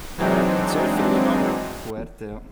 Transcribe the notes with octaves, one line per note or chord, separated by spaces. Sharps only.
E3 F#3 G#3 C4 D4 D#4